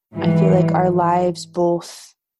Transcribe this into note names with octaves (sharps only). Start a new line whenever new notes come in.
G#2 E3 G3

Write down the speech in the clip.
I feel like our lives both